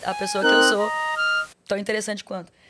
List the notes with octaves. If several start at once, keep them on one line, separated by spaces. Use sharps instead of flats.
G#5
C4 D#4 A#4 F#6
D#5 A#5
F6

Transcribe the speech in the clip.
a pessoa que eu sou, tão interessante quanto.